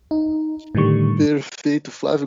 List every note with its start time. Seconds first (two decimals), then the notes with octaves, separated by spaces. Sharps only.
0.11 D#4
0.75 A2 D3 D#3 G3 C#6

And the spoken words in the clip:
Perfeito, Flávio.